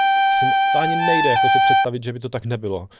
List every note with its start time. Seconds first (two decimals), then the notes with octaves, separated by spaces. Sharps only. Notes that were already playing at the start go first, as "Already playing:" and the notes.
Already playing: G5
1.01 A5
1.36 G5